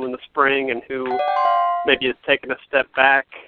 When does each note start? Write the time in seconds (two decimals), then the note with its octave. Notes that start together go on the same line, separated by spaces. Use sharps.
1.11 F#5
1.19 D5
1.28 G5
1.36 C6
1.45 F5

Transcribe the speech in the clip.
them in the spring, and who maybe has taken a step back